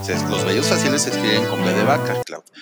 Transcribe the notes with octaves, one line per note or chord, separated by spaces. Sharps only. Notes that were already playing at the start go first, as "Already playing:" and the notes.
Already playing: G2
D3 F#3 A3
B4
A2 A4
A4
E3 A3 B4
B4
B2 D5
G3 D4 B4
B4
A2 B4
F#3 C4 E4
B2